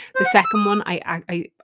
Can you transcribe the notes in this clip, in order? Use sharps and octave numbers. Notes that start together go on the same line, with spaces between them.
C5
F#5
C6
E6
D#6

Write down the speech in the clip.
The second one, I, I,